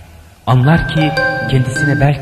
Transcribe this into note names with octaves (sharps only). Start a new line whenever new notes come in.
F2 G6
C#5 G5
C5 G6
A2 C3
D#3 D4 G6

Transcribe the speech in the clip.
Anlar ki kendisine bel